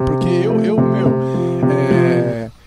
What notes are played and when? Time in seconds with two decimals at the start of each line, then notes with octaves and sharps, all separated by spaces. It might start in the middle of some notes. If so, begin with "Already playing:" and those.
Already playing: C3
0.21 F3
0.50 A3
0.78 C3
1.06 C3
1.34 F3
1.62 C3
1.91 F3